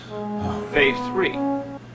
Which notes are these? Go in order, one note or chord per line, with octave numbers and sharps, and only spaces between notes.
G#3
B3
C#4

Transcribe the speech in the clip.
Phase three.